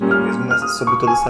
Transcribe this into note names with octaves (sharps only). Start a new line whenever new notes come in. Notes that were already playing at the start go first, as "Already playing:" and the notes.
Already playing: A#2 G3 A#3 C#4
F6
F6
D#6
C#6
G#5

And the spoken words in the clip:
né? Mesmo nessa, sobre toda essa